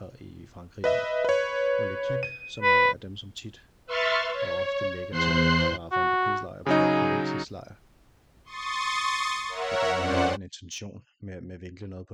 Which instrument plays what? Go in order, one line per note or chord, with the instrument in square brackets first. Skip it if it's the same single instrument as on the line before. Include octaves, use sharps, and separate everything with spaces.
[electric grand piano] B4 D#5 E5
B4 C#5
D#7
[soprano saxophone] B4
[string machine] B4 E5 C6 C#6 F6 A6
C#5
E2 C5 C6 F#6 C7
[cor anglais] F#4
[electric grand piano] C#3 F#3 D#4 [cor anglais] G#4
[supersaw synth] C6 C#6 D#6 A6
A#4 C#5 E5 F#5
F2 C#4 C5 D5 F#5